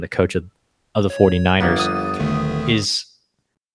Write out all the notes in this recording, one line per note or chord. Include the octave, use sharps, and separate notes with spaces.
C#5
G1 F2 A#3 B3 A6
D#6
D1 D3 D#3 A3